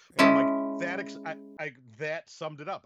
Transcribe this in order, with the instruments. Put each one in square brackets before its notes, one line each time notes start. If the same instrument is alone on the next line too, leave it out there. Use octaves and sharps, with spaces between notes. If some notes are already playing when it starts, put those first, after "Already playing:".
[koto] G#3 C#4 E4 A5